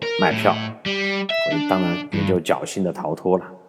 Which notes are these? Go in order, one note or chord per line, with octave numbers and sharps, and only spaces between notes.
A#4
A2
G3
E5
D4
G2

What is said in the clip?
买票，我当然也就侥幸的逃脱了，